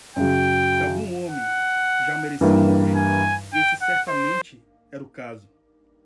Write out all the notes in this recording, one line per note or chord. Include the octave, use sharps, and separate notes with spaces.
F#2 C#3 F#3 G5
F#5
G2 E3 G3 A#3
G#5
G5
F#5
C5